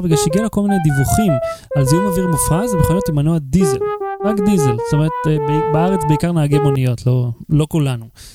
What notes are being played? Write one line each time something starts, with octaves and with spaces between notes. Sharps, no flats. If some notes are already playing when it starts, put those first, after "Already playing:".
G#4
C5
G5
F#5
F5
E5
E5
C5
B4
G4
G#4
G4
G4
G#4
G#4
A#4
B4
A4
G#4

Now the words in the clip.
בגלל שהגיעה לה כל מיני דיווחים על זיהום אוויר מופרז במכוניות עם מנוע דיזל. רק דיזל. זאת אומרת, אה, בארץ בעיקר נהגי מוניות, לא, לא כולנו.